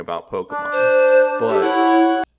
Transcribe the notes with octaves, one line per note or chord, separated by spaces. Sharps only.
D4
C5
G4 A4
E4 C#5 F#5